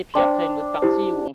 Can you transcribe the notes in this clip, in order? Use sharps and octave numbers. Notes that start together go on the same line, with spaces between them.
D4 C5 G5 C6
E4 G4 C5